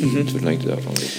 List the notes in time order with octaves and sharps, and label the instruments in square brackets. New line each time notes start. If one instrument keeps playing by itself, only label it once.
[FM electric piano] C3